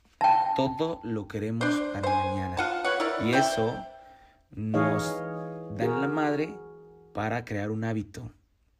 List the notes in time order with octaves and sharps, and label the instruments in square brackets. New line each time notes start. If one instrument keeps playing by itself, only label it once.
[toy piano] G5 A5
[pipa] D4 C5
C5 G#5
F4 F#5 A5
B4 C#5 F#5
E4 A#4 D5
C5 D5 E5 G5
[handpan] E3 D#4 G#4 C#5 D#5 F5
F#4 G#4 A#4